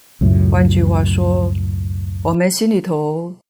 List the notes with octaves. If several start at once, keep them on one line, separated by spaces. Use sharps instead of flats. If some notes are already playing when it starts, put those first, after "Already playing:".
C#2 F#2 A2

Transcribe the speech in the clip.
换句话说，我们心里头